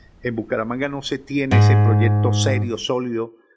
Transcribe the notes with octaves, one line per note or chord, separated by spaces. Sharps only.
G#2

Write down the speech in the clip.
en Bucaramanga no se tiene ese proyecto serio, sólido,